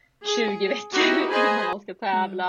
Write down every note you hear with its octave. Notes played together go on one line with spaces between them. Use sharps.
G#4
D#4 E4 F#4 G4
G#4 B4 C5 D#5 G#5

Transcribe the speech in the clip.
20 veckor innan man ska tävla.